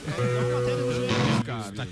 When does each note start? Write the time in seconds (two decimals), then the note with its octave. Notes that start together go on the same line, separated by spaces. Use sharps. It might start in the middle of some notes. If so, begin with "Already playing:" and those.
0.18 B2
1.10 C2 A2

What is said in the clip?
É uma matéria no contando GE. isso, cara.